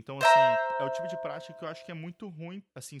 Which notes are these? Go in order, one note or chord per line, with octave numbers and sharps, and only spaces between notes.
C5 E5 A#5